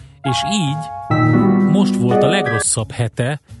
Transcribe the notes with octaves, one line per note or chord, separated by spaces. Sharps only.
F5 G#5 C#6
A#2 D#3 D#4 G5 E6 B6
G3 B3 F4 F#4
G#4 D5 D#5 F#5
D6 G6 G#6 B6